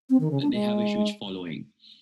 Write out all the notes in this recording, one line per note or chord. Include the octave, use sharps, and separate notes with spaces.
C4
D#3
C#3
D4
G#3